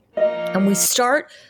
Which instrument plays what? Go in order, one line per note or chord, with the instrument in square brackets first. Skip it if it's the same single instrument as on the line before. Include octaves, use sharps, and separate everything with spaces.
[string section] F3 A#3 D#4 [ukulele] D#5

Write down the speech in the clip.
and we start